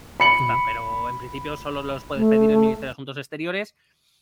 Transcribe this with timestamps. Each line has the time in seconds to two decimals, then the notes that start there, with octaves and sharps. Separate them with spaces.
0.20 B5 C#7 F#7
2.16 A3